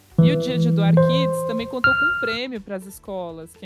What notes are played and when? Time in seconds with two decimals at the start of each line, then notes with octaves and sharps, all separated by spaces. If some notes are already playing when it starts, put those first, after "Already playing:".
0.19 E3
0.97 C5
1.84 F6